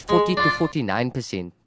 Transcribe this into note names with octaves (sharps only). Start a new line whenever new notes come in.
G#3
D4 F4